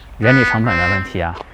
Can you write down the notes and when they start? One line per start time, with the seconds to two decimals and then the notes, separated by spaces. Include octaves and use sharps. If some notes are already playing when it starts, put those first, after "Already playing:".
0.24 B3
0.67 C4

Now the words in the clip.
人力成本的问题啊，